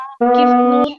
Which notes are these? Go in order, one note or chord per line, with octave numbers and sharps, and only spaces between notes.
B3